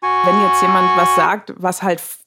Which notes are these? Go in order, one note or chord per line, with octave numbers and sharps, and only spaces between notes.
F#4 G#5 C#6